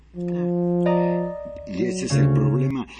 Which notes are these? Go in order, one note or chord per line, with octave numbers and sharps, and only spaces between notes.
F3
D5 D#5 A#5
F#3
D2 C#3 C#4